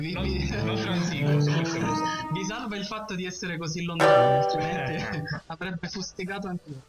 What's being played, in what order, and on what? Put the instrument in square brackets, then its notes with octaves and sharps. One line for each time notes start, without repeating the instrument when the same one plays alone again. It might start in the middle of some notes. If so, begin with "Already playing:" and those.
[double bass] C#2
A2
F3
D3
E3
D#4
[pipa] B2 G3 G4 D5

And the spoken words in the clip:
Vi, non, non transigo su queste cose. Vi salva il fatto di essere così lontani, altrimenti avrebbe fustigato anche io.